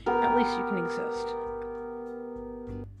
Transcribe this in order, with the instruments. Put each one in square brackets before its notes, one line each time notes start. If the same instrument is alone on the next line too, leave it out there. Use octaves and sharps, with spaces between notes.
[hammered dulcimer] B3 G4 A#4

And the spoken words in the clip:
at least you can exist.